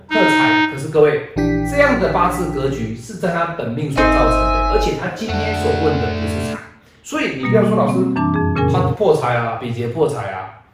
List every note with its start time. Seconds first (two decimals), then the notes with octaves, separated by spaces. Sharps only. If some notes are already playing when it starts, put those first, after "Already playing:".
0.10 D#4
1.36 A#1 E3 D4 G4 G5 B6
3.97 G1 C4 D#4 C5 E5 G#5
5.29 F2 A3 D4 F#5
7.43 B2 G3 A#3 A#6
7.89 C4
8.16 F#2 E3 D4 A5 D6
8.34 F2 G#4
8.55 A#2 C#3 C#4 G#4 A#4 G#5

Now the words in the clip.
克财。可是各位，这样的八字格局是在他本命所造成的，而且他今天所问的不是财，所以你不要说老师他破财啊，比劫破财啊。